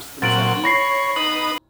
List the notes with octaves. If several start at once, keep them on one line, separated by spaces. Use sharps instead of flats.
A#2 F#3 C4 A6 D7 F#7
C#5 B5 A#6 C7
D#4 B4 D#6 F#7